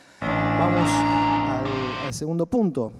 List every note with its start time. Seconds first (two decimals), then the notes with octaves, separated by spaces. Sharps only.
0.22 A1 D4 G#5
0.77 F2 A#5
1.65 D4 C5